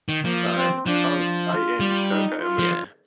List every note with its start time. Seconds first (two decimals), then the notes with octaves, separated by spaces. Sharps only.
0.09 D#3
0.24 F3 A#3
0.56 C4
0.86 F3 D4
1.49 F4
1.80 G3
2.12 D#4
2.42 F4
2.59 F3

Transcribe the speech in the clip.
um Oh, eight inch. Okay, I'm with yeah,